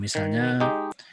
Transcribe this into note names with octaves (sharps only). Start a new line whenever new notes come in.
D#3
G#3 D#4 G4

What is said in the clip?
Misalnya